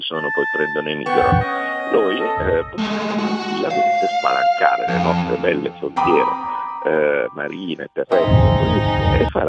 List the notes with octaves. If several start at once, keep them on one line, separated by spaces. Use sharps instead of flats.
A5
B3 G5 C#6
C#4 D#5
C#4
A4
G#3 A3
F#4
F5
F2
G5 A#5 B5 D6 D#6
C4 C#4 D#4 G#4 C5 D#5 E5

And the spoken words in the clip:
sono poi prendono e migrano. Noi eh, possiamo tranquillamente spalancare le nostre belle frontiere eh, marine, terrestri e così via e far